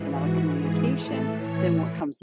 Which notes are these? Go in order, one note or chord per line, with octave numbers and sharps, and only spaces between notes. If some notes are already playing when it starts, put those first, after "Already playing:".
Already playing: G#2 E3
F#4
G#4
A2 E3 A4
C#5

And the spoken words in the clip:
in our communication than what comes